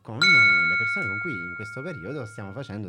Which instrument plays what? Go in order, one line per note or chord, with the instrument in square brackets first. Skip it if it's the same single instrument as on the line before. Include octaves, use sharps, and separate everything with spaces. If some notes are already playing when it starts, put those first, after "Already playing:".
[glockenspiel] F6 C#7